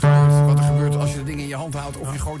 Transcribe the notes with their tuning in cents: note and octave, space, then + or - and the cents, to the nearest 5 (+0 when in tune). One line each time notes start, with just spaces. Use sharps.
D3 -20